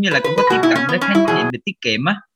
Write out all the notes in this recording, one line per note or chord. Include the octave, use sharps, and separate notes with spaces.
B4
B4
B4
B2 G#3 F#4
E4
C#4
B3
C#4
E4
B2 F#3 G#4